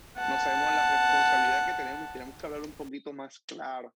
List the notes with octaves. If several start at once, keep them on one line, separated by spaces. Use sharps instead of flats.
F#5 A5